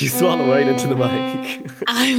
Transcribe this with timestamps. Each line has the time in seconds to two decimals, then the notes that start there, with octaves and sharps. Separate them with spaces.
0.12 B3
0.99 C4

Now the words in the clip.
you swallow right into the mic. I